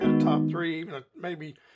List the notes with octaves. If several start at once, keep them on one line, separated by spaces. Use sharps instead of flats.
D#3 G#3 B3 D#4 F#4